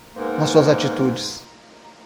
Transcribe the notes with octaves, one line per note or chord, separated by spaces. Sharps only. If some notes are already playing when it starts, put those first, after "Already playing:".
G#2 A#3 B3 A#4 C5